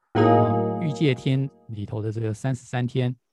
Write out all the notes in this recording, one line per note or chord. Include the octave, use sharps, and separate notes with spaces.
A2 F#3 A#3 D#4 G#4